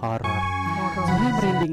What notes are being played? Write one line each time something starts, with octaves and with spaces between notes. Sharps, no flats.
F#2 G#5 C#6
E3
C#3 F#5 B5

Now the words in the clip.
horor. Horor Sebenarnya merinding